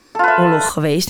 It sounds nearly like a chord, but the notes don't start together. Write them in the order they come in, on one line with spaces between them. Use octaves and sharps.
A4 F4 B4 E5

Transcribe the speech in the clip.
oorlog geweest.